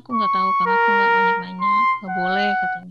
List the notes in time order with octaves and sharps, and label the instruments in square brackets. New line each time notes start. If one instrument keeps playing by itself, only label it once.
[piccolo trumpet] C#6
A#4
C6
F#5